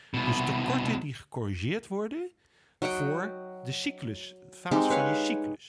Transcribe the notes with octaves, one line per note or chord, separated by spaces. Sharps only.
C2 B2
F#3 D#5 F#5 G5
G#3 C4 D#4 G4
B4 C#5 F5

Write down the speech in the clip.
Dus tekorten die gecorrigeerd worden voor de cyclus, fase van je cyclus.